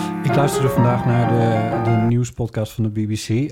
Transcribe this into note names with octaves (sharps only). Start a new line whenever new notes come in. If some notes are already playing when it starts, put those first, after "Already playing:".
Already playing: G#2 F3
C2 C3 F3 F4
G4
G#4
C#5
F2 C3 G3 A#5
G5
G5
F5
D#2 C#3 F3 G5
G5
F5
C2 A#2 F3 G5
F5